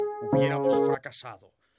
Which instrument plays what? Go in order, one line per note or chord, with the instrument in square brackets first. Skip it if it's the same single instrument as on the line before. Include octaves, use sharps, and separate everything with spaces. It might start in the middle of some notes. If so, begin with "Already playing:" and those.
Already playing: [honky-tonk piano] G#4
[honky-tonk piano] C#3 [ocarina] C5
[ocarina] C5
[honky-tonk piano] G#4 [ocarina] A#4